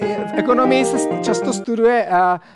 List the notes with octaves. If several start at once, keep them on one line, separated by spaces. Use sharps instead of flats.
G#3 G#4
G#3
D#4
D#4
F3 G4
A#3
D#4
F3
F4 A#4
G3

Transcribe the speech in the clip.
v ekonomii se často studuje eh,